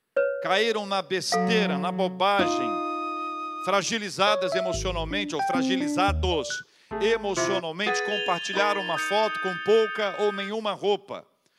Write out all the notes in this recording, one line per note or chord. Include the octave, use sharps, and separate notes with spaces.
B4 C#5
F#3 A4 F5
D#4 F4 D#6
C#5
E5
G#1
D4
G5
C4
D4
D#2
D5
F#6
G#1 A3 G#4
C3 E4 F4
G#4 B4 F#5 G#6 A6 D#7
F7 G7
D#4 A#4 B5
D#6 G6 C#7